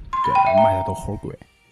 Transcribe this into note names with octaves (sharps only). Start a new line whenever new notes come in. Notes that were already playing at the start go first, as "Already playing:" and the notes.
C6
B5
G5
E5
A#5